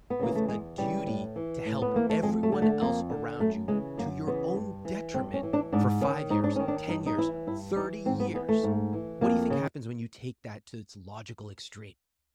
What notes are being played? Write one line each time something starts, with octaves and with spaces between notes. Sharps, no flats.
B3
C#3 E3 A#3
A3
E2 G#3
C#3 E3 G3
A2
E3
A2
B3
E3 A#3
A3
F2 G#3
A3
D3
A3
F2 A#3
D3
F#2 A3
C#3 E3 G#3
F#2 A#3
C#3 E3 B3
G2
E3
G2 C4
C#4
E3
D4
G#2 D4
D#3 C#4
G#2 D#4
D4
D#3 C#4
D4
G2 D#4
D#4
E3 E4
G2 E4
E3 D#4
G#2 C4
B3
E3 B3
A3
G#2
E3
F2 A#3
C#3